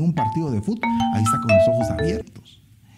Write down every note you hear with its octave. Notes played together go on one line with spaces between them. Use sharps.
A5
A#3
G5
E6
E5
D#2
A4